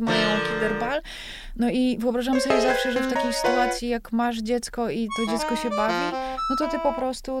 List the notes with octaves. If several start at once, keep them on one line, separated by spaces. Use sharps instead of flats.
D3 F3 A#3
C5 C#5
G#4 A4 C5 D#5 E5
B4 C5 G5 F#6 G#6
C4
C#5 D#5 A#5
F4 B4 C#5 F#5
C#6
E3
D#4
D5
F3
C4
E6
E4